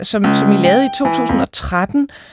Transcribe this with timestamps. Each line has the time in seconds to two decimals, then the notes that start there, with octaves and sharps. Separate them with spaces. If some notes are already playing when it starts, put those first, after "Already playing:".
0.24 C#2
0.65 G5
1.05 E3
1.29 F2